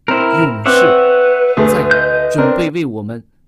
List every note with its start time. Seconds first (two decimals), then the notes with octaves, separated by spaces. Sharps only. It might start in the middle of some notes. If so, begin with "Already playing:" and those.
0.08 C4 E4 A#4 C5
0.66 C4 B4 C#5 E5 F#5 D6
1.57 D2 A3 G#4
1.91 D#5 G6
2.38 C4 D4 A#4